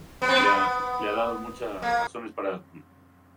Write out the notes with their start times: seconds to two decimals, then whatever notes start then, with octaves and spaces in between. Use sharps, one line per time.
0.22 B3
0.29 C4
0.35 B3
1.82 A#3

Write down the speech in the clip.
le, ha, le, ha, dado muchas razones para,